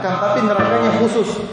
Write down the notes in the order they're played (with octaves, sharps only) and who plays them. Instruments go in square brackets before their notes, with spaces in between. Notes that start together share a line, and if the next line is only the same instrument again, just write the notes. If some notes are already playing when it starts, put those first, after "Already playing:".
[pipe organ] C6 D#6 E6
[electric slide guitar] A2 A4 D5